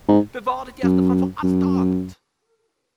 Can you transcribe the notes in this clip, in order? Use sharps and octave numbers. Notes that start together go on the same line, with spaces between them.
G#2
F#2
F#2